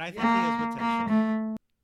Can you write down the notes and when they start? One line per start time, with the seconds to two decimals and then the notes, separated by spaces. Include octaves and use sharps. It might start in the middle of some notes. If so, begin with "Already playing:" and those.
0.18 A#3
0.79 A#3
1.09 A3